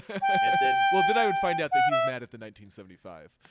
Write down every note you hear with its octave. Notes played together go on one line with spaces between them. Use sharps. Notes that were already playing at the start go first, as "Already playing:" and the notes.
G5
F#5
E5